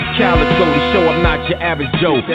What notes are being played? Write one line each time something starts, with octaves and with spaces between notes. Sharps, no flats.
B3 F4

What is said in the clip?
calico to show I'm not your average Joe.